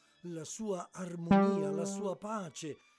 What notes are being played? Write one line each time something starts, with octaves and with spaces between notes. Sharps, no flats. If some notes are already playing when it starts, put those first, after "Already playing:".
G3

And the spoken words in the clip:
la sua armonia, la sua pace